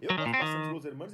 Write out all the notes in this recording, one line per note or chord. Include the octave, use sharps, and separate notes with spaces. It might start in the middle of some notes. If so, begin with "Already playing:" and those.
F#3
D#3
A#2
C4
D#3